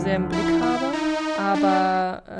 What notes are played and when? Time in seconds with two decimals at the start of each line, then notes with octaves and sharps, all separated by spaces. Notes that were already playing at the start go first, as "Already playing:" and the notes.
Already playing: D2 D3 F3
0.32 E4
0.63 E4
0.93 D#4
1.54 D4